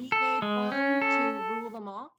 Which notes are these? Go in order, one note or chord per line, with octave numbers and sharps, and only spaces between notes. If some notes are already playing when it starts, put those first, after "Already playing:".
A4
G#3
C#4
A4